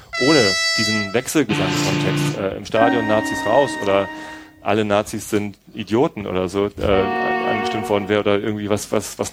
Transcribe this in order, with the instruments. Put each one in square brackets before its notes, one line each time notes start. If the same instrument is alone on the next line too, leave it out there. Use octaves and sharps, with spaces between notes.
[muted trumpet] E5
[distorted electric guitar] D3 F3
[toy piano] C#4 C#5 [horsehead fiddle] D#4 A#5
[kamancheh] A#3 F#4